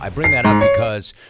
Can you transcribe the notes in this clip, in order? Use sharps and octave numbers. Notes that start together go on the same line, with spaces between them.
C7
G#2
C#5